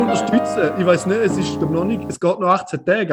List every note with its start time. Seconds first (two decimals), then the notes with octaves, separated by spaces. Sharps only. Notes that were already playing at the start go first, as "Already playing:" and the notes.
Already playing: G#1 G#2 G3 A#3 G5
0.08 F5
0.32 D#5
1.30 F2 D3 G#3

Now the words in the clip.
unterstützen. Ich weiß nicht, es ist noch nicht, es geht noch 18 Tage.